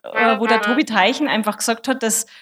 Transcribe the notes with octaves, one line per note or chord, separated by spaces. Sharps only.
A3
C4
A3
G#3